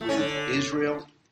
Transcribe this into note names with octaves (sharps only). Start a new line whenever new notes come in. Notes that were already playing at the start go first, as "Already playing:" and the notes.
A3
C#4
D3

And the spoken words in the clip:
with Israel.